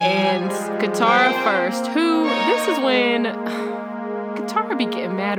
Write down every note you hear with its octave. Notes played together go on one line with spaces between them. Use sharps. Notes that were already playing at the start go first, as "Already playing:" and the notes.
Already playing: F3 G#5
G3
G#3
A#3 F4 G#4 C5 G5
C4
A#3
D#4 A#4 C#5
G#3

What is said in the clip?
and Katara first, who this is when Katara be getting mad